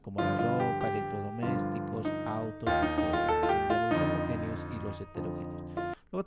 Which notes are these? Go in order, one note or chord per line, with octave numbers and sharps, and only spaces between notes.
G2 D3 F3 F4
F4
G4
G4
G2 D3 F3 F4
D#4
D#2 D#3 F4
D#4
D#4
F4
A4
F4
G4
F4
F2 D3 F3 D#4
F2 D3 F3
F4